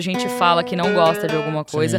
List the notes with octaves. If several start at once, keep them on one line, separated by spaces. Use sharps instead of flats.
B3
G#3
G#3
A3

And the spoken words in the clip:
gente fala que não gosta de alguma coisa.